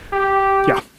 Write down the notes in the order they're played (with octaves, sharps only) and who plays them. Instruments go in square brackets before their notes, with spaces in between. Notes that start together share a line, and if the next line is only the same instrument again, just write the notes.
[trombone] G4